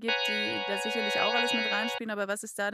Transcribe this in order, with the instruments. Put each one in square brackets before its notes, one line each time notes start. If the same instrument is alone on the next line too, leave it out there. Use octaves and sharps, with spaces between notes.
[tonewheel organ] B4 C#5 F#5 G#5 A#5